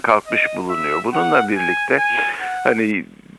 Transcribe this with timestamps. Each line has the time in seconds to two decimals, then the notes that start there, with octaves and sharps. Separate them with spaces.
0.27 D#5
0.70 E5
1.13 F#5
1.55 G#5
1.98 G#5
2.41 F#5